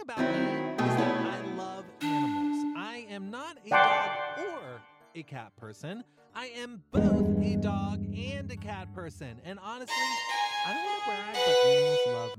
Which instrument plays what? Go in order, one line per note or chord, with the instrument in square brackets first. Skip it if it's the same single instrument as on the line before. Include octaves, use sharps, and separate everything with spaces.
[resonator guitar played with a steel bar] D#3 F#3 C4 E4
B2 A3 G#4 G5
B3 E4 C#5
[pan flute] D4
[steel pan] D5 F#5 G5 A5 C6 D6
[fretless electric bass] E2 G2 G#3 B3
[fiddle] A#5 C6
G#5
G#4
B4 F#5